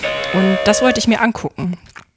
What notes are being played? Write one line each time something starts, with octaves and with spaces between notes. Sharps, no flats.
C#5 D#5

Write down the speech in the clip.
Und das wollte ich mir angucken.